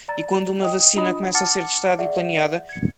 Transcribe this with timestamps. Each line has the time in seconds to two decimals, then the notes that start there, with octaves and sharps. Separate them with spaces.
0.08 D5 A#5 A6
0.62 D#5 G5 D#6
0.95 D4 F4 D#5 A#5 B5 D#6
1.34 F#5 A5 D6 F6 A6 C#7
1.99 G#4 D5 E5 F#5
2.69 G#6 C#7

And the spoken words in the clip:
e quando uma vacina começa a ser testada e planeada.